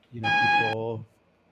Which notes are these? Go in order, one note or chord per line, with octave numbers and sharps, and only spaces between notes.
G#5